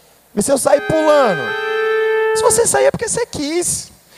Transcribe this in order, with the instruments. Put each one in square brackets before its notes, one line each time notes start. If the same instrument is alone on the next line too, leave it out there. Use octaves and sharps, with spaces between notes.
[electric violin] G#4 G5
[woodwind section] A4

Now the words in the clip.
E se eu sair pulando? Se você sair é porque você quis.